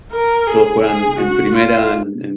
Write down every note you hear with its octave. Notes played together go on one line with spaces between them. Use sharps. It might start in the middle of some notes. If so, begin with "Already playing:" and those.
A#4
G#4
G#4
F#4
F4